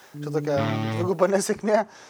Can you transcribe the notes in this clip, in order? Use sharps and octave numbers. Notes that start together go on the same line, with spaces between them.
D3
A2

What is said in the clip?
Čia tokia dviguba nesėkmė.